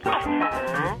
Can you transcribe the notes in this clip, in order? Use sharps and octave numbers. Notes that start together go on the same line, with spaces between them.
G4 A#4 C#5 C#6 D#6
G#3 B3 D4
D#5 G#5 E6
C5
D3 C#5 D6 G6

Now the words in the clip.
Ajá.